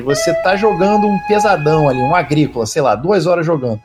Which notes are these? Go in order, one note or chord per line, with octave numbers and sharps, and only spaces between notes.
D#5
E5
G#5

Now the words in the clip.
Você tá jogando um pesadão ali, um agrícola, sei lá, duas horas jogando.